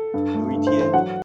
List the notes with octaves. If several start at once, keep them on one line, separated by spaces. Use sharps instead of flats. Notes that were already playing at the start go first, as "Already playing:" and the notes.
Already playing: A4
G2
A3
G2
C5
E3
C5
F#3 F#5